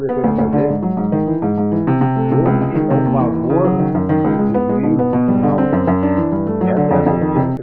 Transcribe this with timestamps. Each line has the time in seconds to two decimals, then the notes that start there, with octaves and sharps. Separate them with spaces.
0.09 B3
0.24 D2
0.39 D2
0.53 D3
0.68 G#2
0.82 F#3
0.97 G#2
1.12 D#3
1.27 E3
1.42 G#2
1.58 G#2
1.72 E3
1.87 C3
2.01 C3
2.16 A3
2.32 C3
2.46 C#2
2.61 G#3
2.75 D#3
2.90 C3
3.05 D#2
3.20 E3
3.35 E3
3.50 C#3
3.64 F#3
3.79 D#3
3.95 F#2
4.09 D#3
4.24 C#2
4.39 G#3
4.54 B3
4.69 G#3
4.83 B2
4.99 B3
5.13 B2
5.28 G3
5.43 D3
5.58 C4
5.73 F#2
5.87 F#2
6.03 D4
6.17 E3
6.32 G2
6.47 A3
6.61 F#3
6.76 D3
6.91 F2
7.06 F2
7.21 D#3
7.36 C3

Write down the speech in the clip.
deixou de fazer. Esse é o pavor do juízo final. Essa é a consciência